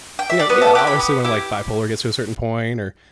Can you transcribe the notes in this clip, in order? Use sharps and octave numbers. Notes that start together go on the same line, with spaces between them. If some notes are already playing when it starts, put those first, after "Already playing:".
G5
E5
D5
B3 B4
A4
E4 G4 B4
B5
B3
E4 G4